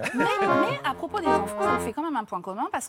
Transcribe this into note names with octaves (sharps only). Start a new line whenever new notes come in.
A#4
G#4
G4
G#3 C#4 F4
C#3
F2
F2
F2 D#4 G4
G#3
G4
F2 F4 G#4